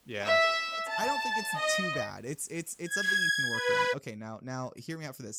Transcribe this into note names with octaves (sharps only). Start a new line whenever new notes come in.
E5
A5
D#5
G#6
B4